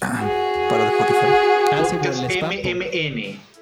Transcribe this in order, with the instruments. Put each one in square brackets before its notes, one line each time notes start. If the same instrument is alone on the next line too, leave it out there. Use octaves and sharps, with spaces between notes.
[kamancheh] F#4 G#4